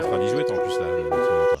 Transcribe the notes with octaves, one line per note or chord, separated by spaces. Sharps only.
F#4 B4 C#5
F#4
G4 B4